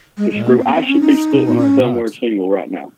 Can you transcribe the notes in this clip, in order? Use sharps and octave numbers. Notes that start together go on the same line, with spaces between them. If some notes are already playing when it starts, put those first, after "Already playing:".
G#3
G#3
A#3
C4
A#3
C4
C#4
D#4
C#4